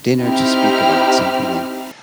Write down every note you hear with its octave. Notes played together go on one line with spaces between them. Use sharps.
C4 D#4 E4 G4 F6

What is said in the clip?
dinner to speak about something. And